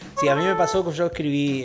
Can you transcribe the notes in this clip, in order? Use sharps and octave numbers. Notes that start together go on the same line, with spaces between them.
C#5
F4
A4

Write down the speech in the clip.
Sí, a mí me pasó que yo escribí.